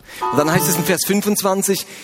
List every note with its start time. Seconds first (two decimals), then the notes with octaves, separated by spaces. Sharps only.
0.21 F#4 A5 B5 D#6
0.54 D3 D#3 F3 D4 A4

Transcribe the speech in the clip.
Und dann heißt es in Vers 25,